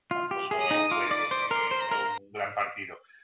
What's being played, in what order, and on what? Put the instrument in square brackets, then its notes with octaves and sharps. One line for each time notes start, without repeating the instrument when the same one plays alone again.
[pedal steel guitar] F4
G4
G#4
[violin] D#6
[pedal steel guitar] D#4
[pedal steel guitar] F4 [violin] D6
[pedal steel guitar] D5
C5
[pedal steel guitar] A#4 [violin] C6
[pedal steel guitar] C5
[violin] A#5
[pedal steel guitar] A#4